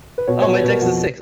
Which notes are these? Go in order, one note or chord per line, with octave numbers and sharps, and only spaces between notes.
B4
B2 C#5
B2 C#5
B4
B2 A#4
F2 F#4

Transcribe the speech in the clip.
Oh, my dex is 6.